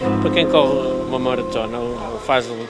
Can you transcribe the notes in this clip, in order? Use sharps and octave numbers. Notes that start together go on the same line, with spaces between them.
G#2 E3 F3 B3 C4 C5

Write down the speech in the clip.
Para quem corre uma maratona ou faz